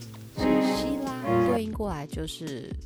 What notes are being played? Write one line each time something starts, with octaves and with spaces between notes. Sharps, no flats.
C#3 G3 C4 D#4 G#4
A#2 G3 C#4 F4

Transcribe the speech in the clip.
是希拉，对应过来就是